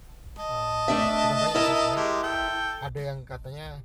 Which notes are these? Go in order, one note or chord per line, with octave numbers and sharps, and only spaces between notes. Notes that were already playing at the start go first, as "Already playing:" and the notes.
D#5 A5
A3 D4 E5
E4 A#4 E5
G#3 G4
A4 G5